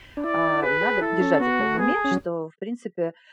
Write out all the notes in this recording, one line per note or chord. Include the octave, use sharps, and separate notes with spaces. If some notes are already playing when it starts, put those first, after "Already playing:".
D4
E4 D5
G#4 B4
G#4
E4 A4
C#4
B3 F#4
A3
B3 G#4
C#4
F#3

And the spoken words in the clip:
А, и надо держать это в уме, что, в принципе,